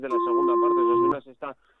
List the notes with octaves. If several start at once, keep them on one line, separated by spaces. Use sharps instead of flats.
F4